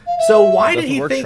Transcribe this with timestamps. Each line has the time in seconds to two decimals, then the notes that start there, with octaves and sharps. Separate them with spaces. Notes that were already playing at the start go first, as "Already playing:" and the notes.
0.07 F5
0.18 E5